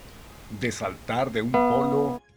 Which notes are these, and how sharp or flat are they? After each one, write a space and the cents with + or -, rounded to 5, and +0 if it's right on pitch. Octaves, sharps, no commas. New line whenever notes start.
B3 -20 E5 +40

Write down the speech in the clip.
de saltar de un polo